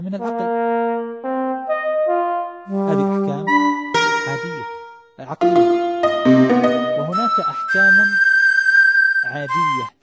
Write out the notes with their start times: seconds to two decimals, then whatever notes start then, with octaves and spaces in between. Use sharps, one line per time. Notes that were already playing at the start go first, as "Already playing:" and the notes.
0.20 A#3
1.24 C4
1.69 D#5
2.08 F4
2.66 G3
3.48 D4 B5
3.94 A#4
5.41 F4
5.56 F4
6.03 D#5
6.25 C3
6.49 B3
6.64 D#5
7.13 E6
7.69 G6
9.49 C6